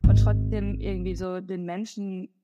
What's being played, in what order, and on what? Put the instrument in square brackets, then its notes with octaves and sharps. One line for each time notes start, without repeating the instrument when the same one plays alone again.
[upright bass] G#1